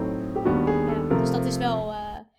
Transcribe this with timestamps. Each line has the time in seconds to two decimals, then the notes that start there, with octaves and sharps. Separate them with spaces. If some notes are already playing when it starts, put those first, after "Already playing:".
Already playing: A2 F#3 A3 C4 D#4
0.36 G4
0.45 D#2 D#3 G3 B3 D4 F#4
0.67 G#4
0.89 A4
1.10 C3 F3 A3 A#4